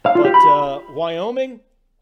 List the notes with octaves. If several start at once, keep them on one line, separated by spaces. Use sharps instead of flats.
F5
F4
G4
B5